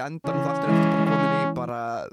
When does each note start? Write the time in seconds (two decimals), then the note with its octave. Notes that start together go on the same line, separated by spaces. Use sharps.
0.25 C#3 E3 C#4
0.65 E3 G#3
1.06 C#4